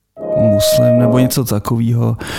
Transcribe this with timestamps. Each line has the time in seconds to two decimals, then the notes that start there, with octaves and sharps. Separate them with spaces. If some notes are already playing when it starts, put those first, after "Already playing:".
0.18 D#2 C#3 F3 G#3 D#5
0.96 G#2 E3 G#3 C#4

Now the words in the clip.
muslim nebo něco takového,